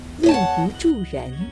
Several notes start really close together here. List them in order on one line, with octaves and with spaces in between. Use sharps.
D#5 C#5 A5 G5 F#5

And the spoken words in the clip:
乐于助人。